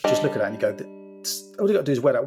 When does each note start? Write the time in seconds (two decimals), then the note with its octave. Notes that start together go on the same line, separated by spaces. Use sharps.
0.04 G3 D4 D5 D#5